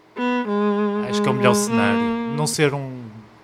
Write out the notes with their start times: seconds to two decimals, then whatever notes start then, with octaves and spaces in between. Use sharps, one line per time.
0.17 B3
0.48 G#3
1.08 G#3
1.39 G#3
1.70 A#3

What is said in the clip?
acho que é o melhor cenário. Não ser um